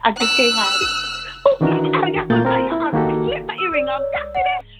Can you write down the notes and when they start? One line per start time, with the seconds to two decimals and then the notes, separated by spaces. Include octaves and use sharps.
0.18 E6 F#6
1.61 D#3 E3 D4 F#4 A#4
2.30 A#2 A3 A#3 G6 A6
2.45 C4 A#4
2.72 E4
2.93 D#3 A#3 F#4 G4 A4
3.58 E6
3.74 D5
3.97 C#5
4.12 D5
4.35 F#5